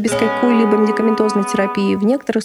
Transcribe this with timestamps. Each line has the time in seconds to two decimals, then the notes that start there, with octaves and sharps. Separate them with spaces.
0.08 G#3 B3 C#4